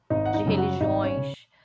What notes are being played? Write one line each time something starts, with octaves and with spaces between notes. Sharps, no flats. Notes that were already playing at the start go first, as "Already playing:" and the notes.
G#1 D#4 D#5
F#5
D#4 D#5
F#2 C#3
F#4 F#5
G#1 D#4 D#5
C#4 C#5
C#3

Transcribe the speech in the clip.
de religiões,